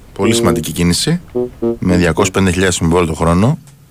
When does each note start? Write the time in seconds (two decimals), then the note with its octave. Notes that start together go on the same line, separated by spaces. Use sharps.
0.23 A#2
1.35 B2
1.62 A#2
1.90 G#2
2.17 F#2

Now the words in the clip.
Πολύ σημαντική κίνηση. Με 205.000 συμβόλαιο το χρόνο.